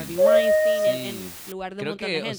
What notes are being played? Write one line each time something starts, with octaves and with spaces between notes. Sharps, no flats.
C#5
D#5